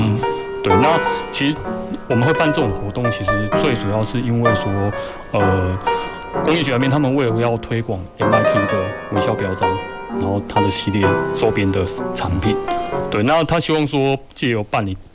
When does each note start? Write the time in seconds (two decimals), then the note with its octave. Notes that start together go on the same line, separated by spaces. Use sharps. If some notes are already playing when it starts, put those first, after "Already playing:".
Already playing: F2 C3 D#3 G3
0.23 A#4
0.70 G2 D3 G3 A4
0.83 A#4
0.93 B4
1.06 A#4
1.65 A2 F#3
2.11 B4
2.23 B4
2.35 B4
2.46 D#5
2.58 F#2 D3 G3
3.04 D5
3.28 D5
3.52 G2 D#3 G3 D#5
4.45 F2 D3 F#3 D5
4.92 C#5
5.40 F2 D3 F#3 B4
5.87 A#4
6.34 E2 C#3 F#3
6.81 B4
7.27 A2 F3
8.21 E2 C#3 F#3 C5
8.33 D5
8.45 D#5
8.56 D5
8.69 C#5
9.15 F#2 D3 G3 C5
9.39 B4
9.63 A#4
10.09 A#2 G3
10.56 A#4
11.03 E2 C3 E3 G3 B4
11.98 B2 F#3
12.44 G4
12.68 F4
12.92 C#3 F#3